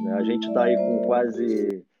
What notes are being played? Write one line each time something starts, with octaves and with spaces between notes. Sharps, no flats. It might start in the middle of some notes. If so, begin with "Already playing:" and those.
Already playing: A3
E4
E5
G3 D5
E5
D5
A#3 F4 C5
A#4
A3
D4 F4 G4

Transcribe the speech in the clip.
Né? A gente está aí com quase